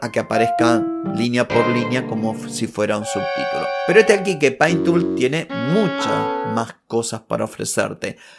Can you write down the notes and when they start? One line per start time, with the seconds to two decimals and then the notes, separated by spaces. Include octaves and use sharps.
0.03 C6
0.33 F5
0.59 E4
1.05 G3
1.50 B2 D3 G3 D#4 C5
1.82 A#3
3.02 C#5 F#5 G5
4.69 F#2 E4
5.49 C#4
5.98 B3 E4 A4